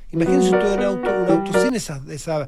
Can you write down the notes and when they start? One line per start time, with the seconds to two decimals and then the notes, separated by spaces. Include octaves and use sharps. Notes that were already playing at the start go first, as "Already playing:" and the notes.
0.15 E3
0.26 F#3 B3
0.52 F#4 A#4 D5
0.78 B3
1.03 F#4 A#4 D5
1.29 E3 G3
1.54 F#3 A#4 D5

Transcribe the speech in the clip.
Imagínense usted un auto, un auto sin esa,